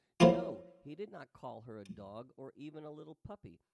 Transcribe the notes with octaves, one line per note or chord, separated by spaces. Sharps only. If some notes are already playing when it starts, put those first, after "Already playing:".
F3 F#3 A#3 E4 F4